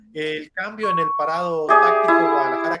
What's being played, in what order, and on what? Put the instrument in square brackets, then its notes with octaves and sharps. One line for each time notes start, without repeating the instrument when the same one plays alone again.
[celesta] C#6
[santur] G4 G#4 D5 [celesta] E5 D6 D#6
[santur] E4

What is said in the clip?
el cambio en el parado táctico Guadalajara